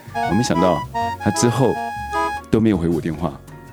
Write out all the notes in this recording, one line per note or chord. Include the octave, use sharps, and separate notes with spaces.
A#3 G#5
F#5
G#5
E4 G#4 B5
A#3 A#5
G#5
E4 G#4
G#5
A#3
E4 G#4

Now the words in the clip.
我没想到他之后都没有回我电话，